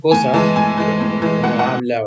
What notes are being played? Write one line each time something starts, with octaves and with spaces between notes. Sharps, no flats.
A2 G#5
E3 G#3 A5
A2 G#5
E3 G#3
A2
E3 G#3
A2 F#5
F#5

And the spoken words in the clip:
cosas que uno habla